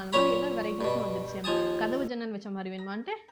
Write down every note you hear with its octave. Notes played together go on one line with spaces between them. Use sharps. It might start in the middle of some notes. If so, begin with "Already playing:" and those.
A#2 F#3 C#4 C#5 A#5 B5
G2 B2
D#2 F3 G#5 A5 D#6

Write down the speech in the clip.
அந்த மாதிரி எல்லா வெரைட்டிஸும் வந்துருச்சு. கதவு ஜன்னல் வச்ச மாதிரி வேணுமான்ட்டு